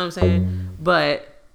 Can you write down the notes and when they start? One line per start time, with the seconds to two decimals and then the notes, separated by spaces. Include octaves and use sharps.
0.22 F#2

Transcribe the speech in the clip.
what I'm saying? But